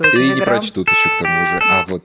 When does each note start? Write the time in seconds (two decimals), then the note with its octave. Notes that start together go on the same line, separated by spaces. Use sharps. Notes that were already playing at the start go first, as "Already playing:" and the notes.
0.04 C5
0.16 D5
0.88 A4
1.25 G4
1.61 A4